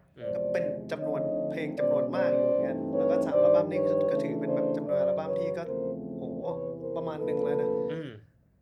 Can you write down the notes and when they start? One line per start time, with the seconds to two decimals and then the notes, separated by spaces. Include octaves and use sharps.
0.21 E2 C3 F3 G#3 C5 D5
0.98 D3 F3 A3 C4 D#4 C#5 D#5
1.76 B2 G#3 C#4 C5 D5
2.15 C5 D5
2.53 G2 E3 A3 C4 D#4
2.92 B4 C#5
3.31 G2 D#3 G3 C5 D5
3.70 B4 C#5
4.09 C#3 E3 A3 D4
4.47 C5 D5
4.87 F#2 C#3 F#3 C5 D5
5.25 B4 C#5
5.64 E2 C#3 F3 A3 C4 A#4 C5
6.42 E2 C3 E3 B4 C#5
6.80 A#4 C5
7.19 D2 C3 F3 A#3 D4 A4 B4